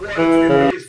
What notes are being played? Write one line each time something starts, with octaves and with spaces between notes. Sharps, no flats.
E3
C#3